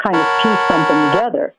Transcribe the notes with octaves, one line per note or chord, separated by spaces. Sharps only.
A#4 C#5 F#5 A5 B5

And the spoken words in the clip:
kind of piece something together.